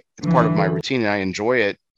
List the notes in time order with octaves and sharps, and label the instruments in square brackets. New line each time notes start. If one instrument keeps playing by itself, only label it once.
[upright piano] D3 [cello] E3
[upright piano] D3
A4